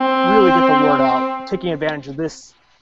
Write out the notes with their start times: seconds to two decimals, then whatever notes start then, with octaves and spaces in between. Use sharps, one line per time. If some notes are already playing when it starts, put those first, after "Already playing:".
Already playing: C4